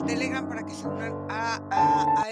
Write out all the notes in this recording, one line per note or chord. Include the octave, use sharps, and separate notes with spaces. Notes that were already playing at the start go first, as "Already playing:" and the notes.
Already playing: G1 F#2 D#3
G1 G2 D3
G5
D#2 D3 A5
A5